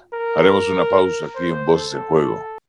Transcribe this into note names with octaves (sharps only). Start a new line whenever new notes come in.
A#4
C5
A4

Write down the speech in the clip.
haremos una pausa aquí en Voces en Juego